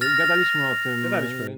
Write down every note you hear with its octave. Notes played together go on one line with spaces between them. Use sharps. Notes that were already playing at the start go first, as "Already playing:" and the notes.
F6 A6 A#6 F7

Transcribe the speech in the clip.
Gadaliśmy o tym Gadaliśmy.